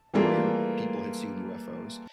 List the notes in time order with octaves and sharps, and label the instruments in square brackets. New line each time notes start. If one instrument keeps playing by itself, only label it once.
[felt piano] E3 G3 A3 A#3 F4 G#4